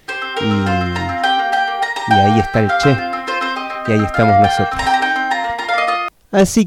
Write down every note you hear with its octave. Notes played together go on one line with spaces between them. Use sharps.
G4 C5
C4
G4 A#4
C4
F4 C5
C4
F4 A#5
C4
G4 G5
A#3
G4 G5
A#3
A#3 A#5
G4 A#5
D#4 G5
A#3
G4 G5
C4
G4 F5
C4 C5
F4
C4
F4 C5
C4 C5
G4 D#5
C4
G4
C4
F4 F5
A#3
F4 G5
A#3
C4
A#5
G4 G5
A#5
D#4 G5
C4
F4 A#5
A#3
F4 A#5
F5
A#3 D#5
F4 D#5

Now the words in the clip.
y, y ahí está el Che, y ahí estamos nosotros. Así